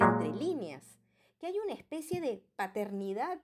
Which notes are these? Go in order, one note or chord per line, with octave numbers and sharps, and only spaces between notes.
A#2 F#3 G#3 A#3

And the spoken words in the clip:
entre líneas? Que hay una especie de paternidad